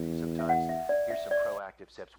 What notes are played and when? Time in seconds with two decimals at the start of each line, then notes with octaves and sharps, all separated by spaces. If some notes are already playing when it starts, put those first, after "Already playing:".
Already playing: E2
0.39 E5
0.49 F#5
0.69 E5
0.89 D5
1.10 E5
1.31 D5